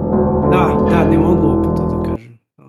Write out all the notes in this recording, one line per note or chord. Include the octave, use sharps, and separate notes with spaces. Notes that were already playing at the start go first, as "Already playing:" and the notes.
Already playing: E1 D2 D3 F#3
D2
D3
E1
E3
E3
E2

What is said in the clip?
da, da, ne mogu opet to da kažem.